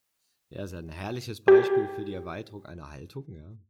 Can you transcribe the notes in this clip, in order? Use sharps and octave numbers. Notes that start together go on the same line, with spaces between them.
G4